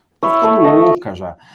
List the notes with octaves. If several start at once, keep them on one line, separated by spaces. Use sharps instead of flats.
E4 C#5
A3
A3 D#5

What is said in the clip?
Tô ficando louca já.